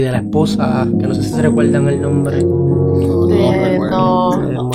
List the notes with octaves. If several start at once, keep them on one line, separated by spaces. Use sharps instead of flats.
G#2
G#1
A#3
F3
G#2
G#1
A#3
F3
C#3
F#2
F#2
F3
C#3
F#2
F#2
F3
F#3
D3
D4
A#3
F#3
D3